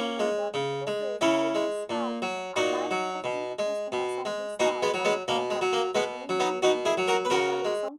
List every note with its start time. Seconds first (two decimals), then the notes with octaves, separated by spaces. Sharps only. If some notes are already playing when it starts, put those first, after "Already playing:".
Already playing: A#3 C#4
0.19 G#3
0.54 C#3
0.87 G#3
1.21 C#3 C#4 E4
1.55 G#3
1.89 A#2
2.22 F#3
2.56 A#2 D#4 F#4
2.91 F#3
3.24 B2
3.59 G#3
3.92 B2
4.25 G#3
4.60 B2 D#4 F#4
4.83 G#3 B3
4.94 F#3
5.05 G#3 B3
5.28 B2 A#3
5.50 G#3
5.61 F#3
5.73 A#3
5.95 B2 G#3 B3
6.29 F#3
6.40 B3 D#4
6.62 B2 D#4 F#4
6.85 E4 G#4
6.97 F#3
7.08 F#4 A#4
7.25 B4
7.30 C#3 F#4 A#4
7.65 G#3